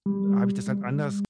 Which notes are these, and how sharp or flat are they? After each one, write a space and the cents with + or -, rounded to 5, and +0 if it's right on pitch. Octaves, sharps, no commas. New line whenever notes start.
G3 +15
G3 +40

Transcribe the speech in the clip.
habe ich das halt anders